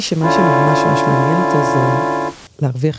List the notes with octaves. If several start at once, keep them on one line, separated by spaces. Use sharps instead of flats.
D3 C#4 E4 F4